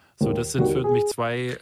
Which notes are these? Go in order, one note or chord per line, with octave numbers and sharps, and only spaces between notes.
D#2 D#3 G3
D#2 D#3 G3 F#4
F#4
G#4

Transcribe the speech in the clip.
So, das sind für mich zwei.